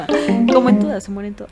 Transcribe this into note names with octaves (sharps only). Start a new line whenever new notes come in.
D4 G#4 D5
G3 A#3
C4 F4 C5
G3 G#3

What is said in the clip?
Como en todas, se mueren todos.